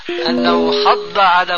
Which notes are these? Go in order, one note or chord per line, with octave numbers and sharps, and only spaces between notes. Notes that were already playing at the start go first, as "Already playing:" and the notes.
F4
B4
B3
D5
G#4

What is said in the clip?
أنه حض على